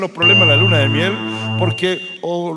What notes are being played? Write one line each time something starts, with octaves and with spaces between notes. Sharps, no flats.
A2 F7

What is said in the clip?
los problemas de la luna de miel porque o